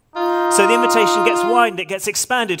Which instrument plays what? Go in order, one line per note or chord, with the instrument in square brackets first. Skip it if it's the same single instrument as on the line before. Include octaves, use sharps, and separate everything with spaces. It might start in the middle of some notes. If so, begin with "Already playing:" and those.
[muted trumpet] D#4 [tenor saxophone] F4